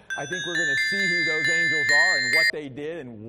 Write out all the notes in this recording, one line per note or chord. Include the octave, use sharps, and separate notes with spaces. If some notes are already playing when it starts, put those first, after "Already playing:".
G6
G#6
A6
C7
A6
A6
A#6
C7